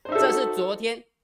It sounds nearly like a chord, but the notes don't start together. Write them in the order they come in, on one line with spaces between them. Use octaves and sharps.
C5 D#4 E5 A4 F#4